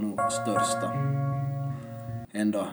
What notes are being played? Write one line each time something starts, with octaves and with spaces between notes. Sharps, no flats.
A#2 C#5 F5
A#2 C#5 F5
C#3
C#3
A#2
A#2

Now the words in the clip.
nog största. Ändå